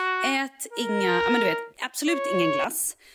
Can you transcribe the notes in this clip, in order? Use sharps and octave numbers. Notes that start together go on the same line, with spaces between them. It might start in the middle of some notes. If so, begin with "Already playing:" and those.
Already playing: F#4
A#4
C#5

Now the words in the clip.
Ät inga, ja men du vet, absolut ingen glass.